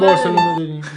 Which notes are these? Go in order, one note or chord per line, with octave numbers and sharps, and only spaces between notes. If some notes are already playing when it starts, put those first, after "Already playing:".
A5
A5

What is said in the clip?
بارسلونا داریم.